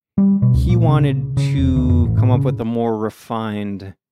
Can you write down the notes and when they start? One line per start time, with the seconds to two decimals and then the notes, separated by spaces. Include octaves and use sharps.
0.18 G3
0.42 B2
0.54 C#2
0.69 A#2
0.89 C#3
1.37 C#3
1.57 E1
1.76 D2
1.89 F2
2.05 A1
2.17 A2
2.33 C#3